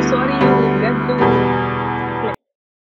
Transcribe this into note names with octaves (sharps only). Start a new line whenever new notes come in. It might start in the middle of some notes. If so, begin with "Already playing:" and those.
Already playing: D2 D3 G3 B3 E4
D2 D3 G3 B3
E2 B2 G3